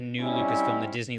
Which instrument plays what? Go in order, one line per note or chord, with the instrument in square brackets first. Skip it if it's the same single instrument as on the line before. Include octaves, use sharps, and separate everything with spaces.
[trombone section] G3 C4 C#4 D#4 E4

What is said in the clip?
new Lucasfilm, the Disney